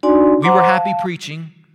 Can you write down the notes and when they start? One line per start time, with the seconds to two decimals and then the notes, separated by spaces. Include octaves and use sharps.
0.03 D4 D#4 F#4 D5 G#5 C6
0.42 C5 F#5 A#5 C6 D6
0.70 F5 A5